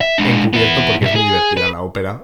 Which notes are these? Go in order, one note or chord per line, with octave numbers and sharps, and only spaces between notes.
E5
G#3 D4
B3 E4
B1 E5
G#4
B4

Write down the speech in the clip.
encubierto porque es muy divertida la ópera.